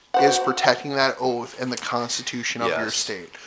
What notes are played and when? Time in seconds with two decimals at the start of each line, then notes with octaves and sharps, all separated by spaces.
0.14 F#4 C5 F#5